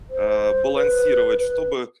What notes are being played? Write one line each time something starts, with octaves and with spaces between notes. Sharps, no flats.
C5
B4
B4